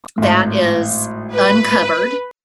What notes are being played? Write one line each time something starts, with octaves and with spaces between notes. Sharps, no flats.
G#1 A2
B4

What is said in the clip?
That is uncovered